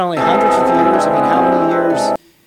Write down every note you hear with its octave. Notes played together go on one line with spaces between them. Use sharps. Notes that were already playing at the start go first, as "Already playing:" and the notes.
C3 E3 G#3 A4
A4
B3
C4
C3 E3 G#3 E4
D4
B3
C3 G#3 C4
D4
B4
C3 G#3 A4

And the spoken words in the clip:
only hundreds of years, I mean, how many years